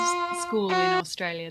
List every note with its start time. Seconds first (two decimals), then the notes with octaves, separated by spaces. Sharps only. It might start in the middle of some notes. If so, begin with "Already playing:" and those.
Already playing: F4
0.69 F#4